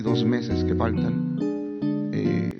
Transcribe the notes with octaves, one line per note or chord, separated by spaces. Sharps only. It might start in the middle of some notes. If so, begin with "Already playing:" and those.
B2 A#3 D4 F#4 A#4
F2 F3 B3 D#4 F#4
D3 F3 B3
G#3 D4 G#4
D3 G#3 D4
G#2 F3 A#3 D4 F4